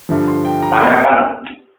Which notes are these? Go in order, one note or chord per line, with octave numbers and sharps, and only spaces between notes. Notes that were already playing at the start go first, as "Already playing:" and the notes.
G2 D3 F3
C6
G5
A#5
C3 A#3 C6